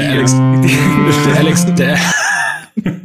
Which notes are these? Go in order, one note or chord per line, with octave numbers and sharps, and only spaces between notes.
C3
D3
F3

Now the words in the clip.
Der Alex- Der Alex, der,